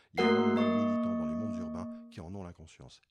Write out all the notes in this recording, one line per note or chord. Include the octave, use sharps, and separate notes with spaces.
A3 A#3 F#4 A#4 F#5 C7
A#3 D#5 C#6